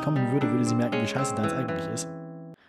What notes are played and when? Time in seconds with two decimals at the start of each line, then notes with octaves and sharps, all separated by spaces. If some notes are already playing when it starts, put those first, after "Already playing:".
Already playing: C3 C4 D#4
0.16 G3
0.41 D3 D4
0.66 C4
0.92 G#3 C#4
1.18 C4
1.43 E3
1.68 E3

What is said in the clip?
kommen würde, würde sie merken, wie scheiße deins eigentlich ist.